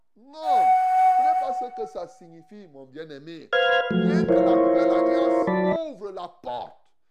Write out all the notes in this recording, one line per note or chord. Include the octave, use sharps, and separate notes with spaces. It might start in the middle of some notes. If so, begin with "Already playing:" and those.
F#5
B4 C5 F5 F6 G#6
F3 F#3 A3
E4 F4 A#4 C5 C#5
F#3 D5 A5 B5